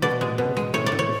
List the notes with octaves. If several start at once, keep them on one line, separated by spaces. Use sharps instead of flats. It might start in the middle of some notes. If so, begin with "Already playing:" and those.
B2 D5
G#3
B2
G#3
A2 C#5
D5
A2
C#5